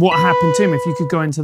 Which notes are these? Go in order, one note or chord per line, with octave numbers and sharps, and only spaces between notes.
B4 B5